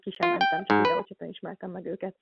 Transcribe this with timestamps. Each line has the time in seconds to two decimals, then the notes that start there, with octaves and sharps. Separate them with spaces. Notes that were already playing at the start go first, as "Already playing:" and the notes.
0.23 F4
0.41 G5
0.70 G#2
0.85 B4